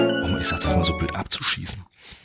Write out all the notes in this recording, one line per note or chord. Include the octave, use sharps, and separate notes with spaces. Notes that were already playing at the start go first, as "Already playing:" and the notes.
Already playing: A#2 F3 A3 C#4 F6
F#6
F#6
E6
D#2 D3 F#3 D6
C#6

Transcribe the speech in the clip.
auch mal, ich sag das mal so Bild abzuschießen.